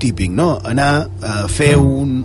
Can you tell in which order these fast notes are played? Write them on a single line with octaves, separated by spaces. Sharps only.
C#3 E3 E2